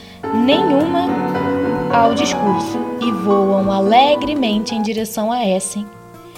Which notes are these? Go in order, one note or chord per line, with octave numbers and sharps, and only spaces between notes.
F#2 A4
D3 F#3 B3 A4
F#2
D3 F#3 B3
F#2 B4
D3 F#3 B3
F#2 C#5
D5
D3 F#3 B3 D5
G#5
A2 B5
G#3 B3
A2 D6
G#3 B3 C#6
A2
G#3 B3
A2 B5
G#3 B3
G#5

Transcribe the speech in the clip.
nenhuma ao discurso e voam alegremente em direção a Essen.